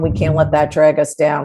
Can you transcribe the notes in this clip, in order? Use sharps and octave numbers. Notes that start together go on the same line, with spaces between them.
A2
F#2
G#2
D3